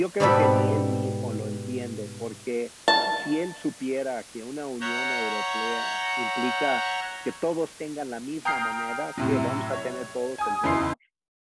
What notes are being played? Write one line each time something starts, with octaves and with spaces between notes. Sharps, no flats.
G#2 B2 G3 G4 A4 B5
A5
C#5 E5 F#5 A#5 C#6 G6
G5 A#5 D#6 F6 G6 C7
A2 C3 F#3
C#5
G#5 D#6
E2 C#3 D#4 E4 C6 C7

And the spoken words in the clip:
yo creo que ni él mismo lo entiende, porque si él supiera que una Unión Europea implica que todos tengan la misma moneda, que vamos a tener todos el dólar,